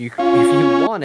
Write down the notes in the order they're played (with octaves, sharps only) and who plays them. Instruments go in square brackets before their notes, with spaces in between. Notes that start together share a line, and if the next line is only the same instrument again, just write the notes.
[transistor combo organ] C#4 [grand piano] F4
[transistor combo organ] C#4